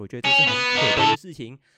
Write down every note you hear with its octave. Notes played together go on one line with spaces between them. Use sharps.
C#4
B3
B3 D#4
A2 A4